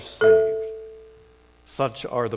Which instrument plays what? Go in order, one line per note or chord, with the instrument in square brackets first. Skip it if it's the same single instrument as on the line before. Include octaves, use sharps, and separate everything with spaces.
[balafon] A4 E5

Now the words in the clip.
saved. Such are the